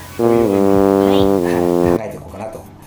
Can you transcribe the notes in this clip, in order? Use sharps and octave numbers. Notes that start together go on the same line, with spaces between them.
A#2
G2
F2